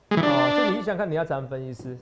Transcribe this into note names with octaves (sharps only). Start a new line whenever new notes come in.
G#3
E3
D4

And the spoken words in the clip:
哦，所以你去想想看，你要怎样分析师？